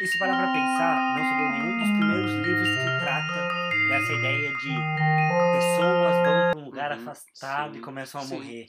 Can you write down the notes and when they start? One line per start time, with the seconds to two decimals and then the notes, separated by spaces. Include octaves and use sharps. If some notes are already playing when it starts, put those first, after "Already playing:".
Already playing: A#6
0.12 F7
0.23 C4
0.33 F6
0.54 D#7
0.76 D#6
0.97 D#6
1.17 C4 C7
1.39 D#7
1.50 A#3
1.60 D#6
1.81 G#3 F7
2.02 F6
2.12 G#2
2.24 F6
2.44 G#2 A#6
2.65 F7
2.75 C3
2.87 F6
2.99 F3
3.08 D#3 D#7
3.29 F3 D#6
3.50 F3 D#6
3.71 G#2 C7
3.92 D#7
4.03 A#2
4.13 D#6
4.34 D#7
4.55 D#6
4.66 D#3
4.77 D#6
4.97 D#3 A#6
5.18 D#7
5.30 F3
5.40 D#6
5.61 F7
5.82 F6
6.03 F6
6.25 G#6